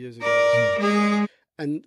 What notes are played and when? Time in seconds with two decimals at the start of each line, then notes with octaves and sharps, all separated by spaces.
0.21 A#4 D5
0.78 G#3 G#4